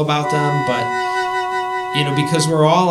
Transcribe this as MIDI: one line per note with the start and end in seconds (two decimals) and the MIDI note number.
0.22 2.62 66
0.22 2.62 83